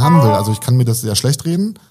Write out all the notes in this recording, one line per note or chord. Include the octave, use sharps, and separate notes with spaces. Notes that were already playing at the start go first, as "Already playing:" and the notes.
B3
C#4
D4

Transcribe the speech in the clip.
haben will. Also ich kann mir das sehr schlecht reden,